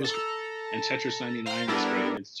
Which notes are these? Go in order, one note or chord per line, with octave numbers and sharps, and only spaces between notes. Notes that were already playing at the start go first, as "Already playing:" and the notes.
A4 A#5
C5 F5 A#5 C6
G3 B3 D4 E4 A4 A#4